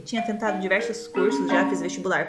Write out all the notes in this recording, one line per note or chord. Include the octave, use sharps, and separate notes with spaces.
F5
D#4 F#5
A#4
C4 G4 G#4
C#4
A3 C#4 D5 E5 A#5 C#6